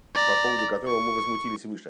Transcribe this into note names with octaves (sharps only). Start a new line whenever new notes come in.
D5 A#5
C#6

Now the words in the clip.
по поводу которого мы возмутились выше.